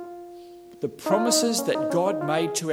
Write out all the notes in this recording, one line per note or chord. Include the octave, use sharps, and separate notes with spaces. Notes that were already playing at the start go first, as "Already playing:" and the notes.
Already playing: F4
D#4
F4
D#4
A#3
C#4
D#4
C#4
D#4
F4
G#4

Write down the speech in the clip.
The promises that God made to